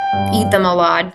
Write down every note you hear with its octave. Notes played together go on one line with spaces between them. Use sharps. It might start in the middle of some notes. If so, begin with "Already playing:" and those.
Already playing: G5
G2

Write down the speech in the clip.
eat them a lot.